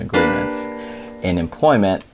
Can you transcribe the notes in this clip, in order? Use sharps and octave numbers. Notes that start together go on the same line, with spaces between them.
A#3 D4 G4 B4